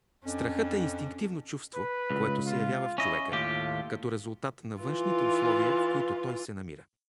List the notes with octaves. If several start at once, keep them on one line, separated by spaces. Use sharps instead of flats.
F2 C#4 D4
B4
C#2
F4
C#4 E4 D#5
D#2 A2 F4 G4
E3 F4